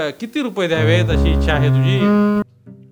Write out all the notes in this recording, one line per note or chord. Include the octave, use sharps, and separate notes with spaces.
A2
C#2
C3
G#3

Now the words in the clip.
किती रुपये द्यावेत? अशी इच्छा आहे तुझी.